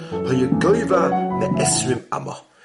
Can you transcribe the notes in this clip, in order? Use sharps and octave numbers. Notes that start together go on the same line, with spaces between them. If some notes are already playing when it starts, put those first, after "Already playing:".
Already playing: E3
F#2 A4
C#3
E2
C#4
F#3 B4
C#5
F#3 F#5
F#1 B5
E2 E5
F#5
A2 A5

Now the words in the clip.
Hayagoiva me'esrim amma.